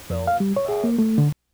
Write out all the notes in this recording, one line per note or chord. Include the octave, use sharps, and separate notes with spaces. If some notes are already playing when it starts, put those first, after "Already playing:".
F2
F5
G3
C#5
G#4
A#3
A3
D3